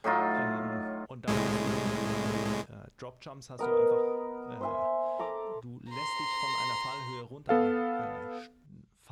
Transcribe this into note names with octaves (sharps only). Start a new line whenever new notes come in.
A2 F#3 D#4 F4
C2 A2 G#3
B3 A#4 D#5
C5 E5 G#5
A4 A#5 D6
A#5 C6
B3 A4 F5